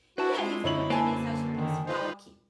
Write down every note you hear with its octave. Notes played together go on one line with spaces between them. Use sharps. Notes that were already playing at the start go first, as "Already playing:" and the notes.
D4 E4 F#4 B4 A5
G#3 F4
F#2 D3 D#4 E4 C#5 F#7
A#3 B4 C5 G#5 A5
D#3
D#4 F4 B4 C5